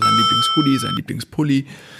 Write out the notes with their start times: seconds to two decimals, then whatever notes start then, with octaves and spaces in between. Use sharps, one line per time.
0.02 E6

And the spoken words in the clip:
sein Lieblingshoodie, sein Lieblingspulli.